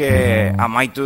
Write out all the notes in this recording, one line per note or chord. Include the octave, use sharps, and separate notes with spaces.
G#2
F#2
A2
G2